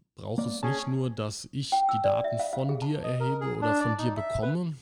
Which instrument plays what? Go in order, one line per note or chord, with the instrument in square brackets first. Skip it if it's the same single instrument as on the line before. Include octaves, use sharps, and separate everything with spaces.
[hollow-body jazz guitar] A#3 D5
[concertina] C#4 G#4 [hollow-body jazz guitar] A5
[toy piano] G5
E6
D5
E5
F5
F5
G#4
A5
[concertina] D#5
A#4
G#4
D4
D5
D#4
E5
B4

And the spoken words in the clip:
braucht es nicht nur, dass ich die Daten von dir erhebe oder von dir bekomme,